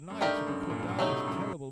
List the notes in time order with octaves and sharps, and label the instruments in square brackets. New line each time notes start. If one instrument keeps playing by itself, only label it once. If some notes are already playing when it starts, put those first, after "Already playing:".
[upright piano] F#2
[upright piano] G2 [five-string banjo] A3 D#4 G4 A#4 D5
[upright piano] G2
F#2
G2
A#2
G2
A#2
[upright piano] C3 [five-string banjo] F#3 A3 D#4
[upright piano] A2
G2
F#2